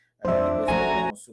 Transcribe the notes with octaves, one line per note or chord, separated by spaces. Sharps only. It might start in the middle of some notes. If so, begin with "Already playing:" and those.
F2 F3 D4 C5 E5
F3 A3 C#4 F#4 G#5 A#5